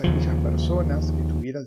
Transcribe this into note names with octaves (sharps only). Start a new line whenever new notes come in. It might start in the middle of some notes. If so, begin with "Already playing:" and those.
D#2 C#3 F3